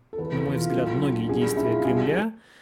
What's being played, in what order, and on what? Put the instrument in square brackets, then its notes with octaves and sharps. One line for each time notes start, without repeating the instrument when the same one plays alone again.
[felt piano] A4
E2 B4
A4
E2
F4
B1
D4
C2 G#4
D4 E4
F4
C2 G#4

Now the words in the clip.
на мой взгляд, многие действия Кремля,